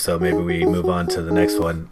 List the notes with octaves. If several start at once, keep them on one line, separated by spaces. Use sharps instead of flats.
F#4
D#4 G#4
F#4
F#4
D#4 G#4
F#4
F#4
D#4 G#4